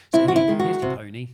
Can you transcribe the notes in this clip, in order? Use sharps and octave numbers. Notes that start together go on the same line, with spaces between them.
C3 E4
F#4
E4
D#3 G#3
F#4
C3